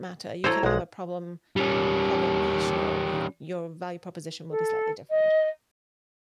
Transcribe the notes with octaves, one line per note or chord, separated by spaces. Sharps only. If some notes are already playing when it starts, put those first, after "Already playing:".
F#3 E4 A4 C5 A#5
B1 G#3 F#5
G3 C#4
A4
D#5